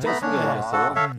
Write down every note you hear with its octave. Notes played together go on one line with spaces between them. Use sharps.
A3 B3 A#5 B5
C#4 D4 C#5
F#4 A4
A4 C#5 E5 F5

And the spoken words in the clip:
페이스북에? 올렸어요? 음.